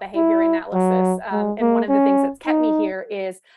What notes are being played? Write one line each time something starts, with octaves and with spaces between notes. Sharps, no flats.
E4
F#3
G#3
A#3
C#4
D#4